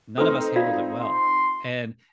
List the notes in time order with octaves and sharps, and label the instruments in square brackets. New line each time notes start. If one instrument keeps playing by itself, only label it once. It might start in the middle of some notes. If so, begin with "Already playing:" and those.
[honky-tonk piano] C4 D#4 [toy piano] A4 B4 C6
[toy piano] F4 D5 F5
[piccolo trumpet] C6